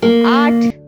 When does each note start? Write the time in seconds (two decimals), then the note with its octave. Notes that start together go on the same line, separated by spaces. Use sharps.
0.02 A#3